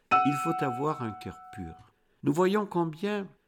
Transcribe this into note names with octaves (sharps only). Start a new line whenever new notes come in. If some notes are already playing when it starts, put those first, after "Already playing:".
F#5 E6 D#7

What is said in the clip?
il faut avoir un cœur pur. Nous voyons combien